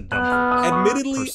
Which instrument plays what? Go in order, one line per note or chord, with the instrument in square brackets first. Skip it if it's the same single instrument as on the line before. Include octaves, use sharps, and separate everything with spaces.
[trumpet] B3 [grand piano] F#6
[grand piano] F6
D#6
C#6